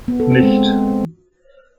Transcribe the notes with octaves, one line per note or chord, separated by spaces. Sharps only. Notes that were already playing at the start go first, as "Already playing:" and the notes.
B3
A4
C4
G#3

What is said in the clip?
nicht